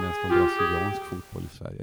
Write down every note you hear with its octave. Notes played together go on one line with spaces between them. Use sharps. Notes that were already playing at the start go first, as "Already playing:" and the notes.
Already playing: G#4
F4 G4
G#4